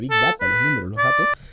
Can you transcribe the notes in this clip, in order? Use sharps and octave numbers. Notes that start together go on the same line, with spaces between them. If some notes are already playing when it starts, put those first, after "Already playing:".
A4
B4
D5